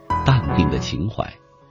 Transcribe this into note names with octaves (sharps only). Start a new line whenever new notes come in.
E1 B5
E2 B2 F#3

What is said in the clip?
淡定的情怀，